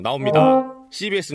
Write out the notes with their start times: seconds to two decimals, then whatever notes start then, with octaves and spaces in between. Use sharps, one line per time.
0.22 G#3
0.30 D#3
0.38 C4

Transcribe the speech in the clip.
나옵니다. CBS